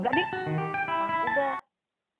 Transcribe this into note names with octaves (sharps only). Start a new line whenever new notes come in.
A5
F#4
D#3
G4
G5
E4
E4
A5
F#4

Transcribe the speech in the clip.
enggak ding. Mah, udah.